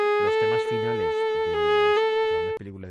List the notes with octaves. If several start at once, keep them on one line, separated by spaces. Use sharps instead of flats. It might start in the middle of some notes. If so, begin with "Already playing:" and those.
Already playing: G#4
A4
A4
G#4
A4